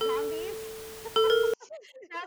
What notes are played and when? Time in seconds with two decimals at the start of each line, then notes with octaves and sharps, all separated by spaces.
0.01 A4
1.16 A4
1.30 A#4